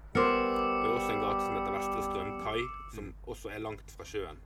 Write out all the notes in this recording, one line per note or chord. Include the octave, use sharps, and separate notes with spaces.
G3 B3 A#4 C5 D6 E6 C#7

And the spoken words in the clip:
ja. Og det er også en gate som heter Vestre Strømkai, som også er langt fra sjøen.